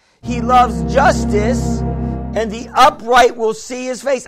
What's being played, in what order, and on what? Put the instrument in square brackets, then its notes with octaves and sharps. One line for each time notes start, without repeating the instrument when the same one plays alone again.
[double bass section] C2 E3 A#3